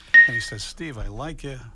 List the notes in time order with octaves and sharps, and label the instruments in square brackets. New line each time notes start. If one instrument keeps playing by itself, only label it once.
[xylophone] A#6